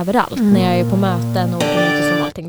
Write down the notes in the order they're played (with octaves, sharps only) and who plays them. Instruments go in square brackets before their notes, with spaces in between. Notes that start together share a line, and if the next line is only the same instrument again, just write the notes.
[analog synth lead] A#2
[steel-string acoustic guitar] D3 [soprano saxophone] G4
[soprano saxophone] D5 [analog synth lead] D6